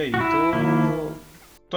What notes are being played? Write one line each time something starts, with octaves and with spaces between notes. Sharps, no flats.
F#4
E4
D#3 A#3 E4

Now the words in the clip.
aí. Tô, tô